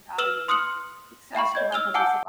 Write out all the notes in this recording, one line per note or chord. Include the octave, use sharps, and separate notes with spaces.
B4 E6 F6 E7 F#7 G7
C6 D#6 F6 F#6 C#7 F#7
E5 G5 B5 C#6
C#5 D#5 G6 G#6
E6 F6 F7 G7
F#5 G#5 A5 D6 E6 G6